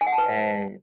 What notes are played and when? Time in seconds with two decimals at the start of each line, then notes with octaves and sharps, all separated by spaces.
0.01 G#5
0.07 F#5
0.12 A5
0.18 B4